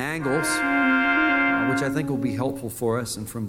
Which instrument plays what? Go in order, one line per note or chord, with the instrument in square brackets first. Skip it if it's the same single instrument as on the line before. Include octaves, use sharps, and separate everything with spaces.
[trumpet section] A#3 F4 C5 F5
[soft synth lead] D#4
C#4
C4
C#4
D#4
C#4